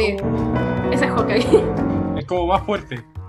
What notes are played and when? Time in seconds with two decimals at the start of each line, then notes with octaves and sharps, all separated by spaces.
0.22 E1 D#2 D#3 A3
0.53 B2 F#3 A3 E4 B4
0.84 E2 B2 F#3 B3 F#4
1.16 B1 B2 A3 C#4
1.46 G#1 G#2 E3 A3
1.76 F#1 F#2 D#3 F#3 C#4